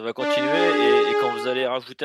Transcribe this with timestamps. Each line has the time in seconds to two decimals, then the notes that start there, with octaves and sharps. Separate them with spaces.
0.19 D4
0.53 G#4